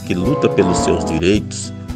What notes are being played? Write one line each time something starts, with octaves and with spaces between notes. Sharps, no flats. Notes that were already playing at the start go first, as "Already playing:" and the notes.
C#3 E3 F4
F3 A3 A#3 C#4 D#4 E4
G2 G#3 B3